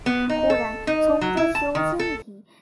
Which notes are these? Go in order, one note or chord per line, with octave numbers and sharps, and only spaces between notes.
B3
D#4
A4
D#4
F#3
E4
A5
D#3
A4